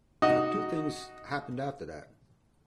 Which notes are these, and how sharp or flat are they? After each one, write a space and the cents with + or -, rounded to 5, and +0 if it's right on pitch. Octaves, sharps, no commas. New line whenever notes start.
D#4 +0 F#4 +5 D#5 +0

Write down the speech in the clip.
Now, two things happened after that.